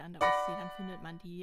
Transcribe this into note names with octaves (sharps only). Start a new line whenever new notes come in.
D5 F#5 B5 A#6